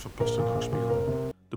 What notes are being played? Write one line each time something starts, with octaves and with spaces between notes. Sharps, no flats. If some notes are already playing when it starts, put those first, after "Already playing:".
A#1 A#4
A#2 A#3
A#1
A#2 A#3
F1 A#4
C3